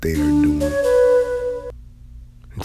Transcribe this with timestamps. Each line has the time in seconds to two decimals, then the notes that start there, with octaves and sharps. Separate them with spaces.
0.15 D4
0.61 C#5
0.84 B4